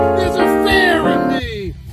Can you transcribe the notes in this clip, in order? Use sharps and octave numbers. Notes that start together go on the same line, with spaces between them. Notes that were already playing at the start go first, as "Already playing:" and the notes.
Already playing: A3 C#4 F4 G#4
A#3 D#4 G4
D3 F#3 A3 C4 F4